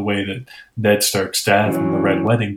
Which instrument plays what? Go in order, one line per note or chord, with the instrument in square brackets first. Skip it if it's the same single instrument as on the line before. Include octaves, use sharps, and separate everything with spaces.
[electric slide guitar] E3 F#3 [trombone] C#4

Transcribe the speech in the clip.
way that Ned Stark's death and the Red Wedding